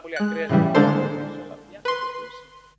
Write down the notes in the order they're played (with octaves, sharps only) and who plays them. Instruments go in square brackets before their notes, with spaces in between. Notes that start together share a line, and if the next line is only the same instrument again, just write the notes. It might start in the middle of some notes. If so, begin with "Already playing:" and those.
[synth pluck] G#3 F#6
A2 C#3 E3 G3
D3 G#3 A#3 D4 A4 C5
B4 C6